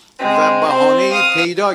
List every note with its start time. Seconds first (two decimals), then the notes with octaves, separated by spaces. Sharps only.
0.19 G#3 C4
0.67 C4 C5
1.12 F5 D#6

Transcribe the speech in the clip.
و بهانه پیدا